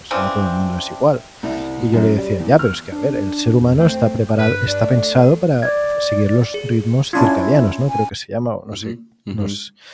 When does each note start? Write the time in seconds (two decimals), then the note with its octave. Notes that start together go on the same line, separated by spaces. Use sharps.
0.11 C#3 E3 C4 D4
1.43 C2
1.94 F#2
2.17 G3
2.40 E2
2.59 F6
2.92 D4
3.61 F2
3.79 A3 C4
4.39 G2 B4
4.67 G2 D4
4.84 A3
5.62 D5 G#6
6.54 G#4
7.13 C#4 D4 E4 F4 B5 C6 G#6
7.89 G#5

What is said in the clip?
o sea, no todo el mundo es igual. Y yo le decía, ya, pero es que, a ver, el ser humano está preparado, está pensado para seguir los ritmos circadianos, ¿no? Creo que se llama, o no sé, los,